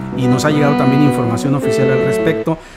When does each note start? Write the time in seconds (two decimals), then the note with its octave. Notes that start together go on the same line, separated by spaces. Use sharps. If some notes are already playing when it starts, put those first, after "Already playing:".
Already playing: C2
0.12 B2
0.21 B3
0.31 G3
0.49 C2 B3
0.68 C2
0.87 B2
1.06 B2
1.25 F#3
1.43 C4
1.62 A3 G4
1.82 B2
2.00 F#3
2.19 A2